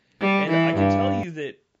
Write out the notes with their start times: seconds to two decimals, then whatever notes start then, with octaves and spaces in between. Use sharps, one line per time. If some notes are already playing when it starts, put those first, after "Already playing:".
0.21 G3
0.48 E3
0.76 G2